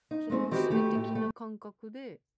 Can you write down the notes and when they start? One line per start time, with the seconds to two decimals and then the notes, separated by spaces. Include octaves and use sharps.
0.11 D#4
0.30 G#3 A3 C4 C#4
0.51 D#3 E3 F#4 G4
0.70 A3 E4 G4
0.95 A2
1.15 A3